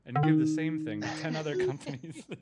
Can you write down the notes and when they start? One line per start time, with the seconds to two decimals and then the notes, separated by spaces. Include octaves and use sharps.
0.16 D3
0.23 D#3 D#4
1.53 F#4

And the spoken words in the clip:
and give the same thing to ten other companies?